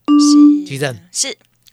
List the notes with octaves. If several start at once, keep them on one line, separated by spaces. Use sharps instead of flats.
D4